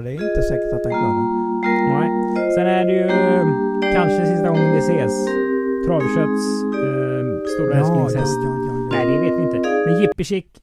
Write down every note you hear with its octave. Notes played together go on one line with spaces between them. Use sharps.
F4 G#4 D#5
G3 A#3 F4
G3 A#3 F4 A#4
F4 C5 D#5
G3 A#3 D4 G4
G3 D4 G4 D5
G3 A#3 D4 G4 C5
C4 G4 A#4
G#3 C4 D#4 G#4
D#4 G4 D5
D#4 G#4 C5
A#3 D4 G4
C4 F4 A#4 D#5
D#4 G#4 D5 F5